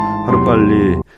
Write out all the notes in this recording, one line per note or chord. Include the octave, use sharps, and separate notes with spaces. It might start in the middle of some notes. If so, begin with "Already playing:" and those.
Already playing: G#1 G#2 E3 A5 C6
E2 C3 F#3 C6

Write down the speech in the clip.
예. 하루빨리